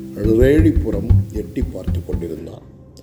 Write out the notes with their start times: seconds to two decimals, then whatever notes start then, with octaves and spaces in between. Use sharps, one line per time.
0.24 G2
0.41 A2
0.58 G2
0.76 E2
0.93 E2
1.10 G2
1.35 F2
1.61 E2
1.87 F2
2.13 F2